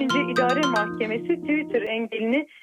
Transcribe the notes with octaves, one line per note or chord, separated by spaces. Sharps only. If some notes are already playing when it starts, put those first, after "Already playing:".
Already playing: A#3
F3 C6 F6
F3 D#6 G6
D#6 G6
F3 C6 F6
D#6 G6
D#4
F3
D#4
G4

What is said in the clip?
İdare Mahkemesi Twitter engelini